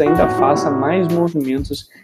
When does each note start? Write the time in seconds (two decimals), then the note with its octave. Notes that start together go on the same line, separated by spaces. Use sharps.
0.06 D#4 F#4
0.22 A2
0.38 G3 F#4
0.49 E4
0.56 A2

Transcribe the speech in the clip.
ainda faça mais movimentos